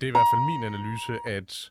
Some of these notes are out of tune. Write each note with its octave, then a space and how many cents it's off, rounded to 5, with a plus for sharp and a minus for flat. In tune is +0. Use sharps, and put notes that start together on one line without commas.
A#5 +25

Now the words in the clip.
det er i hvert fald min analyse, at